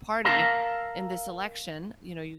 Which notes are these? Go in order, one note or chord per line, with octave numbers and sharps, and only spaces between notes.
A#4 E5 F5 A5 A#5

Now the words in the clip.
party in this election. You know, you